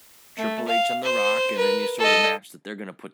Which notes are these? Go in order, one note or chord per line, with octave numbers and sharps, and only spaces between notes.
A3
F5
C5
A#4 B4
A4 D#5